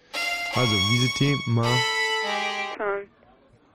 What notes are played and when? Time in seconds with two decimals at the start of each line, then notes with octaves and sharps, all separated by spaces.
0.13 F5
0.52 C#6
1.62 A4 B5
2.24 G#3 G4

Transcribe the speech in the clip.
Also, Visite ma. Tan.